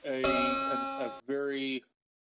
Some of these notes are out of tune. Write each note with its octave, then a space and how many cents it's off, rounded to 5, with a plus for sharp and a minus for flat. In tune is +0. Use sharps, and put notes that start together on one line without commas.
C#4 -35 D#5 +45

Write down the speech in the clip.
a, a a very